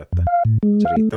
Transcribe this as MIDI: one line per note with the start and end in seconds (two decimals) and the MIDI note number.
0.12 0.26 41
0.27 0.43 77
0.45 0.58 45
0.63 0.84 56
0.85 0.96 77
0.97 1.09 57